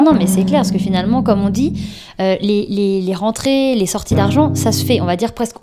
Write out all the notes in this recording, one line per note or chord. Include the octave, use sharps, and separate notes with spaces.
E1 F#3 G#3 C4
G2 C3 D#3 E3